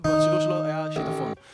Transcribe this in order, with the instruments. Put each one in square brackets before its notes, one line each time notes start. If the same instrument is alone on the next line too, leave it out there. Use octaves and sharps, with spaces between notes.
[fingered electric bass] D#3 [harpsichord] D#4
[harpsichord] A1